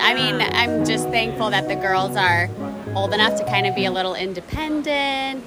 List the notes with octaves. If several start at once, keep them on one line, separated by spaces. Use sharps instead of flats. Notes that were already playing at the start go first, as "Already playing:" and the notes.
Already playing: F#4
D#3 B3
G#4
F#2 F#4
D#4
D#3 B3 G#4
F#4
C#2
C#3 B3
D#4
C#2 F#4
C#3 B3
G#2
G#3 C#4
G#2 G#4
B4
G#3 C#4
D#5
B2 F#5
F#3 B3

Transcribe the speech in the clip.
I mean, I'm just thankful that the girls are old enough to kind of be a little independent.